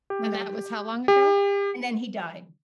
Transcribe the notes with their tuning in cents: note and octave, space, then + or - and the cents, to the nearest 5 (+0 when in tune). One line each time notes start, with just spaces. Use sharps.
G4 +10
G4 +35